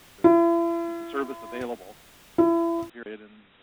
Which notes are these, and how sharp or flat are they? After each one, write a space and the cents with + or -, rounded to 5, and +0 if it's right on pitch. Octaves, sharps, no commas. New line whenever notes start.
E4 +40
E4 +30